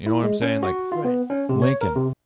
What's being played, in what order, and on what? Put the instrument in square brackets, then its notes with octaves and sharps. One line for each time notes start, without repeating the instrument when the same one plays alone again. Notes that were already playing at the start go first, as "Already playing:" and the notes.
[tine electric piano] E4
G#3
C#4
F#4
F4
B3
C#4
C3
C#5
A#4
C3